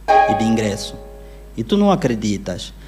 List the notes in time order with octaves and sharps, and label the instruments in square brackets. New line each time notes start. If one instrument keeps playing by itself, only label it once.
[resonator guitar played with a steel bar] G#4 C#5 D#5 G5 G#5